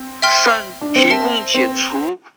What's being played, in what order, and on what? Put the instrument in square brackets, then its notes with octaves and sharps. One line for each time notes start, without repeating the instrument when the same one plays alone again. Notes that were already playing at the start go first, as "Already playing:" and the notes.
Already playing: [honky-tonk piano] C4
[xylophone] E5 G5 C6 F6
[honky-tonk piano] D4
C4
[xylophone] A#4 E5 A5
[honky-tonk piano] C4